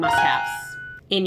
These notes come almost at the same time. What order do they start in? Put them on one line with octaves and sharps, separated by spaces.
F5 A#5 F#6 G#5 G5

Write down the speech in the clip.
must haves in